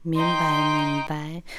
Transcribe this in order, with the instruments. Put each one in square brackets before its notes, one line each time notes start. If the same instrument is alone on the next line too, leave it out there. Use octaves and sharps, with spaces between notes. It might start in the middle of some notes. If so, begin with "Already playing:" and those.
[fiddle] D#4 G5 [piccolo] C6